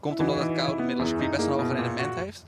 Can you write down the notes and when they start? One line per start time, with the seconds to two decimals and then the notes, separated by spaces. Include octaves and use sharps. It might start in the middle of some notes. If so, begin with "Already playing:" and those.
0.09 E4
0.20 E3 D#4 F#4
0.41 E3
0.60 E4
0.79 B3
0.99 E2 E4 G#4
1.19 D#4
1.39 A#3 E4 G#4
1.59 B2
1.79 A#2
1.99 F#4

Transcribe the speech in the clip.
komt omdat het koude middencircuit best een hoger rendement heeft.